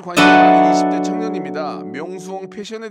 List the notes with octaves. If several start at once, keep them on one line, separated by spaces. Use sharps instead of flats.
F#3 D4 A4 B4 D#5 E5